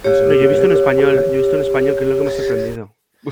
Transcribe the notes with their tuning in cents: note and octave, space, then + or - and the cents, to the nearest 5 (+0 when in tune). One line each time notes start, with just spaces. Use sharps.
G4 +20 C#5 -5